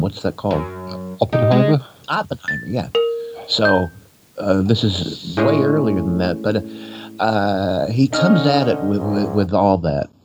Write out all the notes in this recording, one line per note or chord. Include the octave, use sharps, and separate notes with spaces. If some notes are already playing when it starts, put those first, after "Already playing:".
F#2
D#4 G4
G#3 D#5
A6
A#4
G6
A2 G#3 C#4
D3 C#4 D#4 F6
C#2 G#2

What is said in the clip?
What's that called? Oppenheimer. Oppenheimer. Yeah. So uh, this is way earlier than that, but uh, he comes at it with with, with all that.